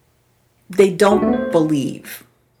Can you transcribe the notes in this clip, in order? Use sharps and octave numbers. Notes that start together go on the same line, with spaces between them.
F#4
D4
A3
B3
C5